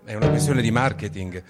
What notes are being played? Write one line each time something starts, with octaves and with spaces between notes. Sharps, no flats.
F#2 D3 D#3